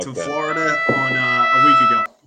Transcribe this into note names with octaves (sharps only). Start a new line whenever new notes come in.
D5
E5
E5